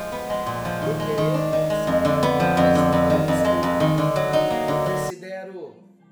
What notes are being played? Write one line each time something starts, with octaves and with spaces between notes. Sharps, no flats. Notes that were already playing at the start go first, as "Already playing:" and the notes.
Already playing: F3 G#3
B3
G#3
A#2
F3
D#3
G#3
D#3
D4
D#3
G#3
F2
D3
B3
F3
F2
D3
F2
D#3
F2
G#3
F2
D#3
D3
F#3
D#4
A#3
D3
F#3